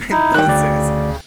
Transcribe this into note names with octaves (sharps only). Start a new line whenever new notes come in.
D#4 E4
D#3 G5 F#6
D2 C#3 D5